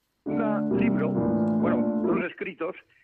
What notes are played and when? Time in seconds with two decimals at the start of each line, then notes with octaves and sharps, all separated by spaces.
0.26 D3 A3 D4
0.70 C3 G3 A#3
1.14 A2 E3 A#3 D4 F4
1.59 A#2 A3 D4 F4
2.03 F3 A#3 E4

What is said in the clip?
un libro, bueno, unos escritos